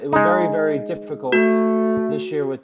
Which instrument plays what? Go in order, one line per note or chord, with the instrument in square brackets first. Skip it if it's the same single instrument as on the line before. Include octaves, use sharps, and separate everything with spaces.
[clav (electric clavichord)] G#3 D#4
[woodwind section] A3 [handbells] F#4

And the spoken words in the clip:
it was very, very difficult this year with